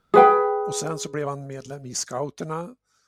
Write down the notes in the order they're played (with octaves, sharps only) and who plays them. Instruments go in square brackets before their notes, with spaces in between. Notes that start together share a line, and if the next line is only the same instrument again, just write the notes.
[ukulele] G#4 B4 G5